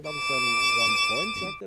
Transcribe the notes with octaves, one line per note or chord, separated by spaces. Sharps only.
D6 E7